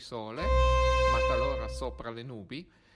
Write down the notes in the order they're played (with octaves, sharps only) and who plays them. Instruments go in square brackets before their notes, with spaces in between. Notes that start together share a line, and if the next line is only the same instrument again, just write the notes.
[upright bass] B1 C3 [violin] C5